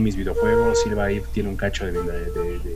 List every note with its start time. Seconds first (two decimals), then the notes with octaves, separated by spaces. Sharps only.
0.35 A#4
1.94 A4
2.35 A4